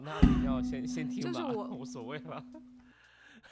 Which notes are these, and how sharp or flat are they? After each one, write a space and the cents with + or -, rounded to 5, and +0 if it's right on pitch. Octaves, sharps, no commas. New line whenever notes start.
B3 +20